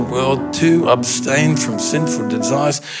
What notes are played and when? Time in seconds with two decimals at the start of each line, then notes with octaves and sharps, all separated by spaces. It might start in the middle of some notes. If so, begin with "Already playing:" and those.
Already playing: E2
0.16 F#3
0.38 D4
0.60 B2
0.83 B2
1.05 B2
1.28 B2
1.50 D4
1.72 E4
1.95 B3
2.18 B3
2.40 E4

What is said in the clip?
world to abstain from sinful desires